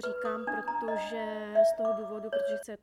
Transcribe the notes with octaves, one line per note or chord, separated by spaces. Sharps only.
B4
D#6
D4
A#5
D#5
E5
D6
C#5